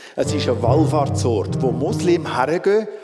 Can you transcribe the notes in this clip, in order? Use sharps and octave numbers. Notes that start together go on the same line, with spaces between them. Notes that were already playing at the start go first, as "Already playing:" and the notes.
G2 D3
F2 C3 D#3
G2
F2 C3 D#3
G2 D#3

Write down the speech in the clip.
Es ist ein Wallfahrtsort, wo Muslimen hergehen,